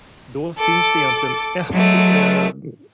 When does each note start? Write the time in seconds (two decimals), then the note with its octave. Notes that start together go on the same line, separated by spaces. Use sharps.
0.57 A4 D6
1.70 F#3 G#3 A3